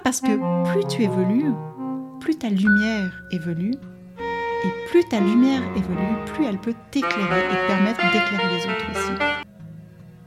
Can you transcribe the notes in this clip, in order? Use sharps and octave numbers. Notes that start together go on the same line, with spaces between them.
C4
F3
C#3
B2
D#3
C4
F#6
A#4
G#3 F4
F#2
D#3 G#3
F3
F#3
F#3
F4
A#4
A3
G3
D4